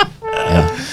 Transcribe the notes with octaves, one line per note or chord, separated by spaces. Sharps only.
A4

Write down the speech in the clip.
yeah